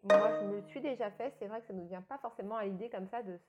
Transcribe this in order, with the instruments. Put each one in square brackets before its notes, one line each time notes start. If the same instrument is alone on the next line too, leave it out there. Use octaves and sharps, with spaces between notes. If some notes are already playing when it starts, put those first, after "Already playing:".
[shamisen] D#3 D#5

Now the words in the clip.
Moi, je me le suis déjà fait. C'est vrai que ça ne nous vient pas forcément à l'idée comme ça de se